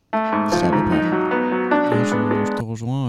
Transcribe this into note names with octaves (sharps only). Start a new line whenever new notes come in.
A3
G#2
F3
G#2
D#4
F#3
B3
F#3
D4
G#3
B3
G#3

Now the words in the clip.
ce qu'il n'y avait pas avant. Ouais, je, je te rejoins.